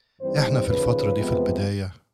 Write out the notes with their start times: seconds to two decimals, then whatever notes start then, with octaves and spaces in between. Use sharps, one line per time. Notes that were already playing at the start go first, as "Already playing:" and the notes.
0.20 G2 E3 G3 C4 D#4 C5
0.68 D#2 C#3 F3 B4
1.16 C3 F3 G#3 B3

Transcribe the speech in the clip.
إحنا في الفترة دي في البداية